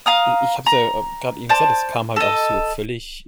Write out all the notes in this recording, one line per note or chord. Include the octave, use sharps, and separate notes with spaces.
F5 A#5 D#6
A#5
C5 D5 A5
A4 D#5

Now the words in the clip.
ich, ich habe es ja äh, gerade eben gesagt, es kam halt auch so völlig